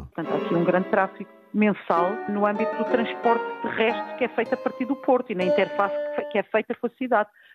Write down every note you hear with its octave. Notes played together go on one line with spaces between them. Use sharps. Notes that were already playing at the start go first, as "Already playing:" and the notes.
G3 A3 C4 G#4 C#5 E5
E4
D4 F#4
A4 D#5
D4
C#4 F#4 C5
A#4 A#5
D#4 G#5
C5
D4